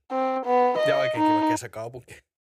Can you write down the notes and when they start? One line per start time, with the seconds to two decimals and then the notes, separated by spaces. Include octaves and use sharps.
0.11 C4
0.46 B3
0.78 D#5
1.16 D#4